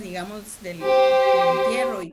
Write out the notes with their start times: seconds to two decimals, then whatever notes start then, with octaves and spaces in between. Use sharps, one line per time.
0.82 G4 C5